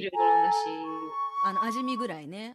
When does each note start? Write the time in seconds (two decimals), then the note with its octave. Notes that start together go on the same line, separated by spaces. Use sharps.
0.15 A4 G#5 A#5
0.85 C#6